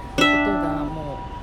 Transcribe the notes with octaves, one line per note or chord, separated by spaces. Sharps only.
D4 E5